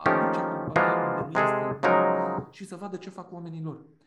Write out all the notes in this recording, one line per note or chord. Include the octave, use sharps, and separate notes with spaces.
D#3 F3 A3 A#3 C#4 G4
E3 F3 G#3 A#3 F4 F#4
C3 G#3 G#4 A4
C#3 F3 F#3 G#3 D#4 A#4